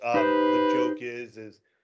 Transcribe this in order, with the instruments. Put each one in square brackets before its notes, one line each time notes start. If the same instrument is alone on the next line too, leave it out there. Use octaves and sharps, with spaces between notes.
[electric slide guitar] D#4 G4 C5 [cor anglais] B4